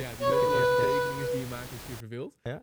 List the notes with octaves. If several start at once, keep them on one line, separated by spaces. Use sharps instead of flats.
C#5
B4